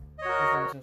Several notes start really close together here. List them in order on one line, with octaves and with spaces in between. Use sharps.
D#5 C#5 F#4 A#4